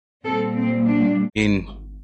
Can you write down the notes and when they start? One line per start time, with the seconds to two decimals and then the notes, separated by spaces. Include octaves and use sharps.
0.24 A#2 G3 C4 A4
0.54 C4
0.86 D4